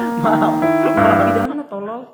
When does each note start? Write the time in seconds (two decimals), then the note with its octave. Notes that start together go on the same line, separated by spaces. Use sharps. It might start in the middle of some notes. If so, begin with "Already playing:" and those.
Already playing: A#3
0.26 D#3
0.62 E4
0.97 G2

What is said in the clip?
Maaf. Narapidana tolol.